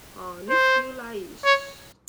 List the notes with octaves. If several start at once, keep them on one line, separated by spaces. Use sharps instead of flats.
C5
C#5